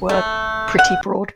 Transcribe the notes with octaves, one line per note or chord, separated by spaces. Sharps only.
A3
F#5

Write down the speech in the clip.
were pretty broad